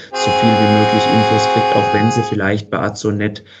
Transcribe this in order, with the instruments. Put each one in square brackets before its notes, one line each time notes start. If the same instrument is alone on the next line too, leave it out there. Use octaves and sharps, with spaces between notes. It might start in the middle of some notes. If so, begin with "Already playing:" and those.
[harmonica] C4 F#4 G#4